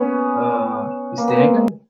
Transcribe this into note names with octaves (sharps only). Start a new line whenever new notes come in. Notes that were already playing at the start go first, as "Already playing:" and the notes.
Already playing: B3 C#4
A#3
B3
A#3 C4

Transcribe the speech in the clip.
Uh, istilahnya kan